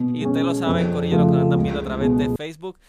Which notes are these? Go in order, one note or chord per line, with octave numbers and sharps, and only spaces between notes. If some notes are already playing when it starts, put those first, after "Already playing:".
Already playing: B2
G#3 C#4
F2
C#3 F3 A3
C#2
B2 G#3